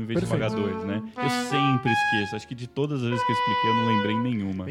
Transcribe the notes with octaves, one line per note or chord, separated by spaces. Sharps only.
A#1
A3
B3
G4
G#5
B4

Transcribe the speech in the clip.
em vez de Perfeito. pagar dois, né? Eu sempre esqueço. Acho que de todas as vezes que eu expliquei, eu não lembrei nenhuma.